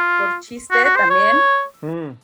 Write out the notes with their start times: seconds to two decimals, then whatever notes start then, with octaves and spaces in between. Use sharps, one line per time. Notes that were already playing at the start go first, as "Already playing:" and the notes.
Already playing: F4
0.71 F#4
0.85 F#4
0.96 C5
1.10 C#5